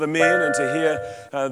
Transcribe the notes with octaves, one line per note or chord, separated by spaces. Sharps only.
B4 D5 F5 F6 F#6 A6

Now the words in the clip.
the men and to hear uh,